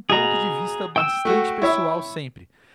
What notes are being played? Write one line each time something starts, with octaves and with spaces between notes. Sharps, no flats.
B2 G#4 A#5
G5 E6
A3 F#4
E4 C#5 E5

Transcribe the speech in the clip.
ponto de vista bastante pessoal sempre.